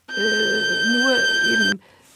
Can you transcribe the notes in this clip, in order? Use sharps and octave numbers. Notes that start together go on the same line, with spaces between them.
G6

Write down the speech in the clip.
Äh, nur eben,